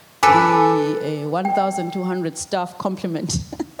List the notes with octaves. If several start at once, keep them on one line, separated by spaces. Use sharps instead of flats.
A4 B4 G#5 D6
G5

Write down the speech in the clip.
the uh, 1,200 staff complement.